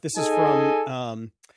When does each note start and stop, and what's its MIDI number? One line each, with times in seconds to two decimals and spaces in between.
0.16 0.86 63
0.16 0.86 68
0.16 0.86 69
0.16 0.86 75
0.16 0.86 80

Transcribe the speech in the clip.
This is from um,